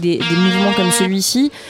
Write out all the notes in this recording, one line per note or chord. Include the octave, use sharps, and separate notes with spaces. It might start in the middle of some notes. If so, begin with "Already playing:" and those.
A#3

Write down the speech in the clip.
des, des mouvements comme celui-ci,